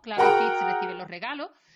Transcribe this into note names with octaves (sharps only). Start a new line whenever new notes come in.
F#4 G#4 A#4 F#5 G5 A#5